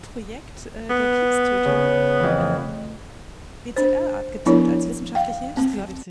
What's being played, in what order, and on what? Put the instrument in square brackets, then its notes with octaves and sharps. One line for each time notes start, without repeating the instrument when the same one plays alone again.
[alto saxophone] B3
[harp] C#3
F2 E3
[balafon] D4 C5
F3 B3 D4 E4 A#4 C#5
F5 G5
C4